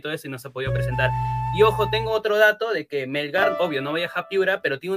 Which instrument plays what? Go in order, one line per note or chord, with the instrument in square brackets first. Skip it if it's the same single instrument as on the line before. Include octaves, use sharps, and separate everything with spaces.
[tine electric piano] A#1 B2 [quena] C#5
[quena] A5
[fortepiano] D5 E5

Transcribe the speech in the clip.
todo eso y no se ha podido presentar. Y ojo, tengo otro dato de que Melgar, obvio, no viaja a Piura, pero tiene